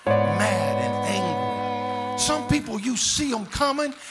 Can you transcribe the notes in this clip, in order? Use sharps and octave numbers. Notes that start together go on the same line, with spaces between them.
G#2 B3 C#5 D5